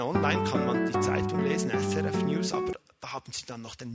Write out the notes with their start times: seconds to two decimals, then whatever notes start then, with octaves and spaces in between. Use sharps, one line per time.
0.15 G2 G4
0.35 A4
0.54 F#3 A3 D4
0.74 E4
0.94 G2 F#4
1.34 F#3 A3
1.73 G2 G4
2.14 F#3 A3
2.54 F#4